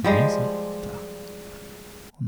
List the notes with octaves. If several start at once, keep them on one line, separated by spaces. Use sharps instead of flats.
F3 G3 G#3